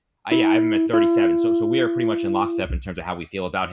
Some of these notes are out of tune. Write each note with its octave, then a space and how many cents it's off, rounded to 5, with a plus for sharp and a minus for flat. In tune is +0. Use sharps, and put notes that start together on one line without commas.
E4 -20
E4 +45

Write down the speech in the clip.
Uh, yeah, I have him at 37. So so we are pretty much in lockstep in terms of how we feel about